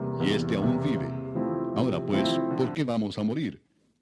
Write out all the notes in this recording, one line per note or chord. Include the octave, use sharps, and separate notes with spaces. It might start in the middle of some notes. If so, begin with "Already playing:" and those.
Already playing: E2 C3 G3 A#3
E2
C3 G3 A#3
C3
F3 A3 C4 E4
C3
F3 A3 C4 E4
D3